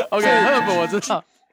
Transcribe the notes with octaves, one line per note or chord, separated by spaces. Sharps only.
G#3 A#3 D#4 A5